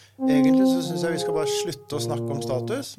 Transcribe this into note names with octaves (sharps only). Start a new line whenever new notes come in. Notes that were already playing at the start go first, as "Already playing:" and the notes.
C4
F3
G#4
A#2
A#2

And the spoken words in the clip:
Egentlig så syns jeg vi skal bare slutte å snakke om status.